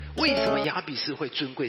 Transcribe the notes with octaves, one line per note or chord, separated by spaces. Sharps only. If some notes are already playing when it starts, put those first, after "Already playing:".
Already playing: D2
D4
C#4
A3
G#3